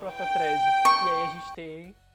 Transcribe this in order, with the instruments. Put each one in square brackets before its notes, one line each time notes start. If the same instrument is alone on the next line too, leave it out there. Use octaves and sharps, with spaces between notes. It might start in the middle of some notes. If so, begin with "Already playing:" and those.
[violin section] G5
[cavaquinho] C#6